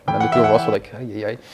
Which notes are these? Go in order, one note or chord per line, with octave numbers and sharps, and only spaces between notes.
E3 G5
F#5
E5
E3
F#5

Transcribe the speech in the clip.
And then the two of us were like, yeah,